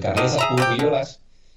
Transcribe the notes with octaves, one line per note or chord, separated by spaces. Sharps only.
D3 D#3 D#5
G#4 E5 A#5
C3 G4 G5
B2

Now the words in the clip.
Carlesas Pupillolas,